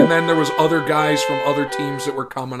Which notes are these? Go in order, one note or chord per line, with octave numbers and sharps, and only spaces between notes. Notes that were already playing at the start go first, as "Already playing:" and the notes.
Already playing: G4 B4
A4 C5
G4 B4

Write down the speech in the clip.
And then there was other guys from other teams that were coming